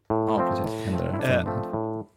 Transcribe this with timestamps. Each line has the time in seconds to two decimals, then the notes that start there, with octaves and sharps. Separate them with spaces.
0.10 A2
0.38 F3 A3 C4
0.65 A2
0.92 F3 A3 C4
1.14 E4
1.19 A2 D4
1.46 F3 A3 C4
1.73 A2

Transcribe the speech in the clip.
Ja, precis. Ändrar den Eh,